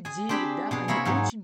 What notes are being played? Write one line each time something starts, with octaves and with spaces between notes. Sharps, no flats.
G#4 G#5
C4 D4 G4 G#4 B5
B2 G#4
C3 A#3 E4 C#5 B5
G#2 F#3 F#4 G#4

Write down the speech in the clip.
9, да, они очень